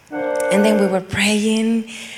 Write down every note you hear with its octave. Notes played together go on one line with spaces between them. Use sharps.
A#3 D4 C5 F#5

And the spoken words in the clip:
And then we were praying,